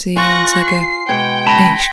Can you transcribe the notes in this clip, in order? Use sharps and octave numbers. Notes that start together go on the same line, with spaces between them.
F4 G#5 C6 C#6 F#6 A#6
C7
B2 G#3 G5 G#6 C#7
C#2 A5 B5 A#6 B6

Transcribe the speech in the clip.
sein und sagen, hey, ist